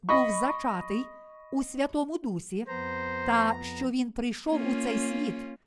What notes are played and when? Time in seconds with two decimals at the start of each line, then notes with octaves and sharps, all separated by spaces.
0.09 D#5 B5 C#6
2.68 F2 B3 C5 A#5
4.49 A#3 C#4 F4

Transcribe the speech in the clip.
був зачатий у Святому Дусі, та що Він прийшов у цей світ,